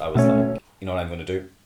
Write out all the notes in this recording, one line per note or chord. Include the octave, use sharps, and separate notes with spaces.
B2 A3 C#4